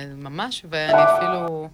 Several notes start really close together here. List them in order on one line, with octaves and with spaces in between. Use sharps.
E5 F#5 D6